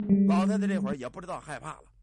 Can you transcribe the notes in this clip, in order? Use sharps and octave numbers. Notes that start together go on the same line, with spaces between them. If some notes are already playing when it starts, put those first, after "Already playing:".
Already playing: G#3
G3